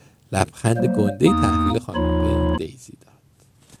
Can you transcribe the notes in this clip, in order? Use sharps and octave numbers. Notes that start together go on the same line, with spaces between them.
F#3 G3 A#3 C5
E2 A#3 D#4 D#6
D#2 F3 D#4 F4 C#5 B5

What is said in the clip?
لبخند گنده تحویل خانم به دیزی داد.